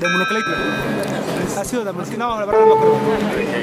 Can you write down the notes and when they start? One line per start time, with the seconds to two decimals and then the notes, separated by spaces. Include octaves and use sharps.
0.04 E6 G6 G#6 D7 D#7
2.53 A4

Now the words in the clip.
de mononucleico. No, la verdad no acuerdo.